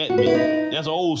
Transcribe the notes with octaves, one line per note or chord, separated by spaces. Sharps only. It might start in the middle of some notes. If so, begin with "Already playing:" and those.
F#4
B4
E4
D#4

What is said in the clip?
at me. That's old